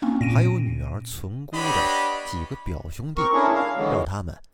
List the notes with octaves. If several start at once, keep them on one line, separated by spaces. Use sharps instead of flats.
A#3 C4 C#4
A#2 A#6 D7 D#7
B3 D4 G4 C#5 D#5 B5
C4 A#4 C#6
A3 C#4 D4 E4 G#4 A#4
F5
D3 E3 F#3 G#3 B3